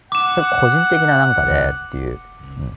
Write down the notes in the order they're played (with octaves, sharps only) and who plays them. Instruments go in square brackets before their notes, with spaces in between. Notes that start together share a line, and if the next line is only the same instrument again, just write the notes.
[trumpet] F#5 [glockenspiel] D6 E7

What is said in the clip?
それ個人的ななんかでっていう、うん。